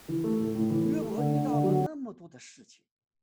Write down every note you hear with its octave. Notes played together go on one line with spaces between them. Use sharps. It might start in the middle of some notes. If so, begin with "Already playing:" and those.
E3
A3
A2
A2
E3
A3
A3
D3
D3
D3
F#3